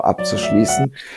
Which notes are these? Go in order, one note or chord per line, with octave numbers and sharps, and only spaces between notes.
F#3 D5
D2
E5
D2
F#5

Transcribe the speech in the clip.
abzuschließen.